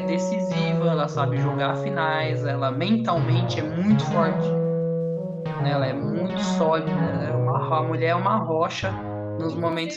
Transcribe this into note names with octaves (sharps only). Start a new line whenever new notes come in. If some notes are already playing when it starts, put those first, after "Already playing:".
Already playing: F#3
E3
D#3
B2
C#3
B2
C#3
C#3
A#2
B2
A#2
G#2
C#3
D#3
G#3
F#3
E3
F#3
E3
D#3
C#3
A#2
G#3
F#3
F#3
G#3
F#3
D#3
F#3
E3
G#2
A#2
B2
C#3
B2
G#2
G#2
A#2